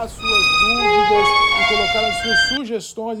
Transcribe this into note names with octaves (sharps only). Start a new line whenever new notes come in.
D#6
G#4
C#6
F5
G6